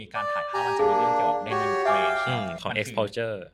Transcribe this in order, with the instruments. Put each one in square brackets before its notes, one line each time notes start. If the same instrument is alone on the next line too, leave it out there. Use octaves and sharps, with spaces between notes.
[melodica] D5
G4 G#5 A#5
[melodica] A#3 D4 [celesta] G#4
[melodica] F#4 G4 C#5
[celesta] E5 G#5 D6 [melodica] F5 G5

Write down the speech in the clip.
การถ่ายภาพมันจะมีเรื่องเกี่ยวกับ dynamic range อืเนาะมของมันคื exposure